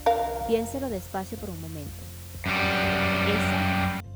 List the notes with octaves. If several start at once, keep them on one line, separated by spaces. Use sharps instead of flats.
A#4 F5
F#2 G3